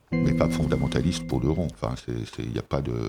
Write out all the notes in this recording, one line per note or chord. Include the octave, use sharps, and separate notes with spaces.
G1 E3 B3 C5 C7